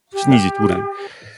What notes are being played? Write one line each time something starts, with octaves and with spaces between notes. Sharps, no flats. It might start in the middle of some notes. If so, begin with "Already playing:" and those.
G4